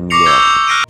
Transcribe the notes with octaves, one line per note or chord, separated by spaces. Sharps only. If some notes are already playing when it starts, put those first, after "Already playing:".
C#6 D6 A#6 C7 C#7 F7
C#6 E6 G6 G#6 C#7 G7
G6 C#7 F7
F6 F#6 A#6 C7 D7 D#7